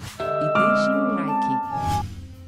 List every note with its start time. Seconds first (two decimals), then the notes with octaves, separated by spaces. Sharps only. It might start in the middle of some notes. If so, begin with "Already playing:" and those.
0.20 D3 G4 D#5 E5 E6
0.55 G#3 C4 D6 F6
0.95 C#4
1.28 A5
1.71 F#2 B2 E3 G#5